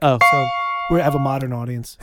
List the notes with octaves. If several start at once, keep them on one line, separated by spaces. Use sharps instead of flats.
F5 C#6 C7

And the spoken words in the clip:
Oh. So we have a modern audience.